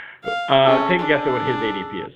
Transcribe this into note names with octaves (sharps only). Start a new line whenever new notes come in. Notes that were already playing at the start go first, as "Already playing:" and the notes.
F5
C#4 G#4 A4
D4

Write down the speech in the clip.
Uh, take a guess at what his ADP is.